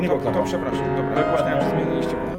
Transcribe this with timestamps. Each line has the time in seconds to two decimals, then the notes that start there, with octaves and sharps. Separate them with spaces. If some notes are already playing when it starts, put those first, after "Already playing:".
Already playing: F#2 C#3 F#3
0.27 F#2
0.72 C#3 F#3
1.16 F#1 D#5 F5
1.61 E2 C3 E3
2.06 F#1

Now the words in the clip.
to, to, to, przepraszam, dobra. Dokładnie. Myślałem, że zmieniliście pokój.